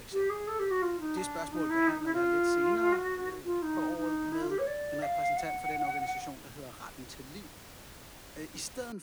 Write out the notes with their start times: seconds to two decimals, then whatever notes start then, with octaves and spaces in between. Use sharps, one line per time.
0.13 G4
0.30 G#4
0.47 A4
0.59 G4
0.71 F#4
0.82 F4
1.00 D#4
1.17 D4
1.52 D#4
1.70 E4
1.87 D#4
2.00 D#4
2.05 E4
2.13 F4
2.92 F#4
3.45 F4
3.62 D#4
3.97 D#4
4.32 E4
4.41 F4
4.50 G4
4.59 C#5
4.67 D5
5.02 F5
5.37 F#5